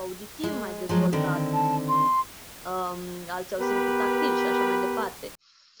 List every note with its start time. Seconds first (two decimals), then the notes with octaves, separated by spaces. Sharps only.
0.43 G#3
0.89 F3 F#3 G#3
1.12 D3 D#3 C4
1.54 A5
1.88 C6
3.60 B3 G4 A#4 B4